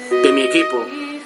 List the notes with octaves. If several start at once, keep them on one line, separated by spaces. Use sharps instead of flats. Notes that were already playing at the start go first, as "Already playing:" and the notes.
F#4 D#5